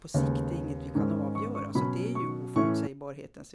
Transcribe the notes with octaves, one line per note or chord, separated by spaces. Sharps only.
D#2 C#3 G#3 B3
G#2 D#3 G#3 C#4
C#6
C#6
B2 F#3 C#4 B5
C#6
A2 E3 A3 C#4 C#6